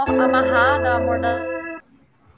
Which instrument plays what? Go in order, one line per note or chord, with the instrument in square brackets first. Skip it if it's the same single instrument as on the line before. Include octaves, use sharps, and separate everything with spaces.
[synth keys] F2 C#5 A5 [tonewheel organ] E4 [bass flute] C5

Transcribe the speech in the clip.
amarrada, amordaçada